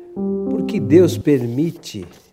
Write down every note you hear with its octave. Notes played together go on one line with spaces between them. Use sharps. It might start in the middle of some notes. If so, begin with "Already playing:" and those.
Already playing: F4
G3
C4
G#2